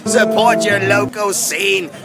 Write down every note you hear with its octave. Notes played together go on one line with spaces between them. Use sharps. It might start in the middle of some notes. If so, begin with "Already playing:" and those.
A3 G4 A#4
F4 A4
F3
E4 G4
A#2 D4 F4
C4 E4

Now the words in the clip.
Support your local scene.